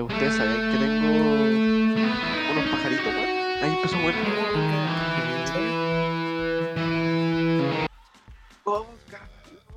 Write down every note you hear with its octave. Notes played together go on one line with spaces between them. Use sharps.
G#3
A3
A3
B3
E4
D#4
C#4
D#4
F#4
B3
A3
G#3
D#3
E3
E3
C#3
D#3